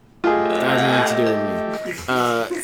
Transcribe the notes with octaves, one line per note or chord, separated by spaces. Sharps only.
A3 F4 G4 G#4 D#5